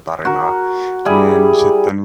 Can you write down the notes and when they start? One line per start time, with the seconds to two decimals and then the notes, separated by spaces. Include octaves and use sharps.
0.25 F#4 A#4
1.05 G3 E4 G4 G#4